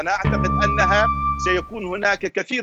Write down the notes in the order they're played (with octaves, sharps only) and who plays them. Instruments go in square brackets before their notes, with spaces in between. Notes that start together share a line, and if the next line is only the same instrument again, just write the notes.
[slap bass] C#2 D3 [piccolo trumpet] D6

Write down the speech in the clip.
أنا أعتقد أنها سيكون هناك كثير